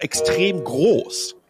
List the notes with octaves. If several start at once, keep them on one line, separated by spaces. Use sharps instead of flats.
F#4 A#4 B4 D#5 G5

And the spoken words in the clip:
extrem groß.